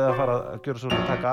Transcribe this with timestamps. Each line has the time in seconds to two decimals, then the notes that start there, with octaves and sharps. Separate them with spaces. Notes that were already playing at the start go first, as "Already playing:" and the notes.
0.09 F#4 C5 D5
0.90 A#1 F#3 F7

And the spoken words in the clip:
þið að fara að gjöra svo að taka